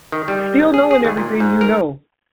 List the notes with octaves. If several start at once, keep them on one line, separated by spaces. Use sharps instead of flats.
D#3
G3
A#1
G#4
G#4
D#2
A#2
G#2
A#4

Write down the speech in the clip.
still knowing everything you know,